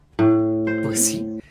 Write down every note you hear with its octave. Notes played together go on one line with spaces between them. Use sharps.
A2
C5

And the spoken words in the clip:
Pues sí,